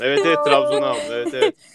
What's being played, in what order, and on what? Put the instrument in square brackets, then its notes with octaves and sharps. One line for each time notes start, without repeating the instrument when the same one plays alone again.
[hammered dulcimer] D4